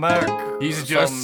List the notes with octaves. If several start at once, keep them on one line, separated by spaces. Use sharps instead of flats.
E4
C5
E4
G#4